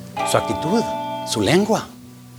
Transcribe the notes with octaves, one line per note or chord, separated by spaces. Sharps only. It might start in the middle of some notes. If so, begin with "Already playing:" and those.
D4 G4 G#4 E5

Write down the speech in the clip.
su actitud, su lengua.